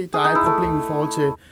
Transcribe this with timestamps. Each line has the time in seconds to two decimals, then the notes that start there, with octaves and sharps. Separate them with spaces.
0.14 G#4
0.24 D#4
0.35 E4
0.46 A3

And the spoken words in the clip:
at der er et problem i forhold til